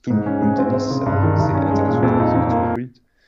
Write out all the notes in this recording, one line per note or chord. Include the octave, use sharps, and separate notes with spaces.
G#2
C#4
G#2
C4
C4
C#3
G2
D#3
G2
C#4
G#3
A#2
F2
D#4
F2
A#3